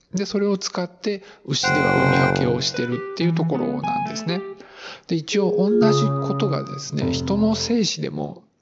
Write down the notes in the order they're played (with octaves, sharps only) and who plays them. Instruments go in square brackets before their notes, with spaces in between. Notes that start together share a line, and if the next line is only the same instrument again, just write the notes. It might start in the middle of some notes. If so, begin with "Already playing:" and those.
[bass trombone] F#1 [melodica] C5 F#5 G5
[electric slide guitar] B4
G4
E3
B3
G#5
A3
G4
[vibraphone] G#4
F4 G#4
[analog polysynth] C#3 [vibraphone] D#6
[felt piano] F1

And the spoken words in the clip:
で、それを使って牛では産み分けをしてるっていうところなんですね。で、一応同じことがですね、人の精子でも